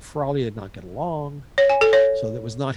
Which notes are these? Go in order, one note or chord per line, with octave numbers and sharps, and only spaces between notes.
C#5
G#5
A4
C#5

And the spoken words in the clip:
Frawley did not get along. So that was not